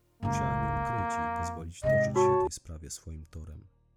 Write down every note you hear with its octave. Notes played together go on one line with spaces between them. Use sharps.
F#1 C#2 A#3
F2
G#2 C3 D#5
F#4 C#5 A5